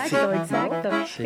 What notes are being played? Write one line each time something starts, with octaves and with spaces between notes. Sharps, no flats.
G#3 C#4
E3
G#3 C#4 E4
E3
G#3 C#4 E4